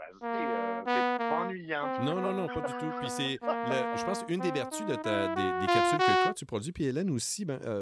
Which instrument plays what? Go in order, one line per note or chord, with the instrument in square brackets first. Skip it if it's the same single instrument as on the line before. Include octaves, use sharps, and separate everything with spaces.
[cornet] A#3
B3
A#3
C4
B3
B3
A#3
C4
D#4
E4
F#4
F4
F#4